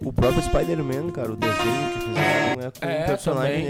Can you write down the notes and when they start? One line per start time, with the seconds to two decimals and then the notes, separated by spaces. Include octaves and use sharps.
0.22 F4
1.42 D#4
1.59 F4
2.15 D3 F#3 E4